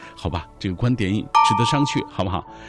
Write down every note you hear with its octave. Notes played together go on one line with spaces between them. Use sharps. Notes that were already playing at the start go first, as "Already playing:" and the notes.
A5 A#5 D6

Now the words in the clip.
好吧，这个观点值得商榷，好不好？